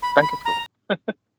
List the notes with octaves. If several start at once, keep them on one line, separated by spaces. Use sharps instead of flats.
B5
B5
A#5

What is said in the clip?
Danke, Flo.